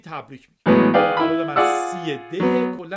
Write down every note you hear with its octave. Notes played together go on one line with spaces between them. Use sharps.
A2 E3 F#3 G#3 B3
G#4 B4 D5 F5 G5
E4 B5
F4 G#4 D5 F#5 E6
F#3 B3